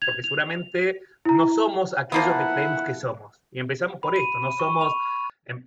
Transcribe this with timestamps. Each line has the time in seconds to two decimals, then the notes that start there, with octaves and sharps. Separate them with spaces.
0.02 G#6 F7
0.24 F7
1.25 E4 A#5
2.12 F3 A#3 B3 E4 F#5
4.03 B5
4.16 D#7
4.60 C#6
4.81 F7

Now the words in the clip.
Porque seguramente no somos aquello que creemos que somos. Y empezamos por esto, no somos,